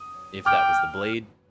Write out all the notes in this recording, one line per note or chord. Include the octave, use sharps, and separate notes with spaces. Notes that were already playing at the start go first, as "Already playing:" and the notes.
Already playing: D#6
G5 D6 F6